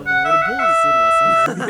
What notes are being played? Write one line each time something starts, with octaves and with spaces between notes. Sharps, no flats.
F#5
E5
F#5
E5